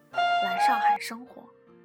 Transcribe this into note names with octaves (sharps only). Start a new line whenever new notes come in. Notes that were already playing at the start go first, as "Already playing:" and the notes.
F5
G#5